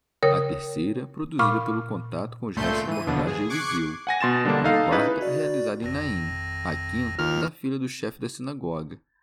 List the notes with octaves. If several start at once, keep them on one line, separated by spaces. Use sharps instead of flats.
C#3 A#4 C#5 G5 D#6
A#2 F5 B5 C#6 D6 F6
C#2 A#2 A3 C6 G6
E3 D#7
D#2 B2 D3 F3 D4
G#4
C#6 D6 F#6 G#6 C7
F#5 G#5 A#6
B2 C6 A6 E7
D3 G3 A#3 D4
D#4 A4 F5
C#4 D#4 E4 G#4 B4
F#4 D5
G#1 F2 A#6
D#2 F4 F6